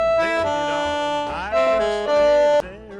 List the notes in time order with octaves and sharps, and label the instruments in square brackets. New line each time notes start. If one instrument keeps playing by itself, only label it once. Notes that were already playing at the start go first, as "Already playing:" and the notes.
Already playing: [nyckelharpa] E5
[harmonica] E4
D4
[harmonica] C4 [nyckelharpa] E5
[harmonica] G#3
[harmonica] D4 [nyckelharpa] D5